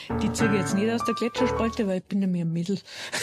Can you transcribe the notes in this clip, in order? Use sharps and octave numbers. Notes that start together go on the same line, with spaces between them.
E1 A#2 A4
A1 D3 G6
A2
D6
D#1 A4 B4
C#6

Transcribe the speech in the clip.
die ziehe jetzt nicht aus der Gletscherspalte, weil ich bin ja mehr ein Mädel.